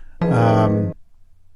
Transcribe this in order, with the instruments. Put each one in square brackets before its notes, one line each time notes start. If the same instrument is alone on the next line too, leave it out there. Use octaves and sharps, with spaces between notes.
[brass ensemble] F2 D#3 [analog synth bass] F3 [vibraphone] G#4 B4 D#5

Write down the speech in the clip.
um,